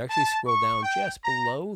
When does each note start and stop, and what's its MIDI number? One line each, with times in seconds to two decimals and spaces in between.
0.10 0.38 81
0.46 0.79 85
0.82 1.09 79
1.22 1.49 82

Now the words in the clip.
actually scroll down just below